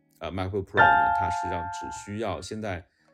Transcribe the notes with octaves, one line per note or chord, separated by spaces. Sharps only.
F5 G#5 A5 F6 G6 A6